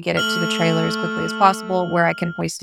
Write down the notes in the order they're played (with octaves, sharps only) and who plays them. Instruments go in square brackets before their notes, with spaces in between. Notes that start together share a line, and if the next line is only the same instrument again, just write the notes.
[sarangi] A3 [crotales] F6 F#7